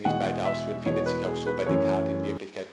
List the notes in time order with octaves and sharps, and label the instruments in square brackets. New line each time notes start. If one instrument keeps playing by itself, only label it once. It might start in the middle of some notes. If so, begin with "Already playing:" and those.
[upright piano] E2 B2 G#3 F#5
E5
E2 B2 G#3 C#5
B4
G#4
B4
F#2 E3 A3 C#4 C#5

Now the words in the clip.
nicht weiter ausführen, findet sich auch so bei Descartes in Wirklichkeit